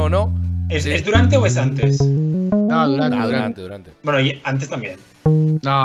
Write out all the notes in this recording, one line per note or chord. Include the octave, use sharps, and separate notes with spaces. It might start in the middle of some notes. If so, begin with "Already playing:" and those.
Already playing: F2
F#2
G#2
B2
C#3
C#3
C#3
D#3
F#3
G#3
A#3
C#4
B3
A#3
D#3